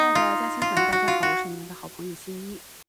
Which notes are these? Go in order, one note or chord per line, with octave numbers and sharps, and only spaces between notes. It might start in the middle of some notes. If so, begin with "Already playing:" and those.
Already playing: D#4
F4
F4
F#4
F#4
F4
F#4